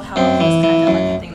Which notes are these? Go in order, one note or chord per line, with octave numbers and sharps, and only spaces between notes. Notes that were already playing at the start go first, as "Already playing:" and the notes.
F#2 C4
E3
E3
F#2